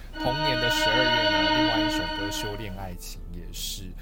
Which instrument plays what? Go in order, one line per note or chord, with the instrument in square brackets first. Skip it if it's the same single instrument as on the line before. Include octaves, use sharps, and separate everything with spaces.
[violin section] D#4 F#6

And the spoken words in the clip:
同年的十二月呢，另外一首歌《修炼爱情》也是，